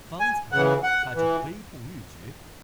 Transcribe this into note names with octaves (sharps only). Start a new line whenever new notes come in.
G#5
C#3 E3 F#5
F#5
E3